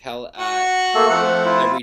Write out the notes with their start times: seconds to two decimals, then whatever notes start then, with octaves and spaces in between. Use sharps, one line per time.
0.38 F#4 F#5
0.95 A3 A#3 A4
1.10 F3 A3 C4 F#5
1.46 E4 F4